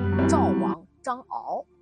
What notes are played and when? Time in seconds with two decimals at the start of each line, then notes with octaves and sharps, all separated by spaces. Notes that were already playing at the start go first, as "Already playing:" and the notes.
Already playing: F#2 G3 B3
0.12 F#3
0.18 E3 G3 C4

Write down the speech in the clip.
赵王张敖，